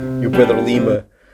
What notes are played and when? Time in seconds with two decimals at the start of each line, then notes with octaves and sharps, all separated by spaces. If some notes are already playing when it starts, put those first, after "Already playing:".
Already playing: C3
0.33 G3 B3 D4 G4
0.74 C3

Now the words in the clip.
e o Pedro Lima.